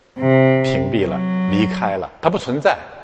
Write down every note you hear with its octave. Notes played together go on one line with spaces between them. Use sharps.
C3
F#3